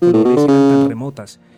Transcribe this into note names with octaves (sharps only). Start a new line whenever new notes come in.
F3
A2
B2
D3
C#3